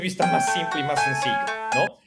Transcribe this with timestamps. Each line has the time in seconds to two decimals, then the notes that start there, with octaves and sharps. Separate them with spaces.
0.22 C#4 G5
0.47 A3
0.71 F#4
0.97 A3 G#5
1.22 C#4
1.47 A3
1.72 G#5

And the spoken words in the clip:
vista más simple y más sencillo, ¿no?